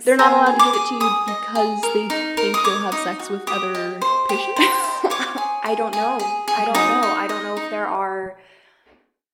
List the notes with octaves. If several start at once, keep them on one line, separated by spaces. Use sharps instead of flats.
G#4 A#5
G#4
D6
G#4
G#4 D#6
D#5
G#4
A#4
D#4
A#4
D#6
C#5 D6
D#4 D#6
F#4
G4 D#6
D#5
C5
G4
C5
C5
C#5 D6
G#4
G#4
G#4
G#4
G#4
D#4 D#6
D#4
D#5
D#4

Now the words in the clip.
They're not allowed to give it to you because they think you'll have sex with other patients? I don't know. I don't know. I don't know if there are